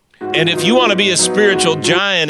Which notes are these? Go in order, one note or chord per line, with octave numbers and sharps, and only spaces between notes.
G#2 F#4
F4
F#3 B3 D#4 F4
G#2
F#3 B3 D#4
G#2 F#4
F#3 F4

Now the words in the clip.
And if you want to be a spiritual giant